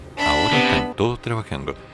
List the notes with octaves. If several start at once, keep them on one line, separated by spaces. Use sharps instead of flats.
D4 E5 B5
C3 B3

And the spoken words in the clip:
ahora están todos trabajando